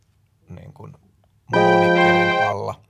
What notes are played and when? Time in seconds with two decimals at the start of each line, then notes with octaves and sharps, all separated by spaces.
1.53 F3 G#3 G5 B5
1.95 C5